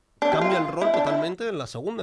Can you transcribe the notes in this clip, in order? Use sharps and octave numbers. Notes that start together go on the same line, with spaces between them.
D4
G4
F4
F4
E4
D4
E4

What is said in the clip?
cambia el rol totalmente en la segunda.